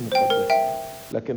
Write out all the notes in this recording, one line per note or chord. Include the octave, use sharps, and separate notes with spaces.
C5 G5
A#4
E5 G5